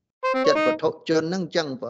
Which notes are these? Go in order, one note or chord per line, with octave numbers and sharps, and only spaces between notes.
C5
C4
C#5
D#4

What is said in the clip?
ចិត្តវត្ថុជនហ្នឹងអញ្ចឹង